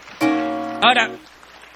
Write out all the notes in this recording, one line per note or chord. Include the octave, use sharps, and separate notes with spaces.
B2 A#3 C#4 D#4 F#4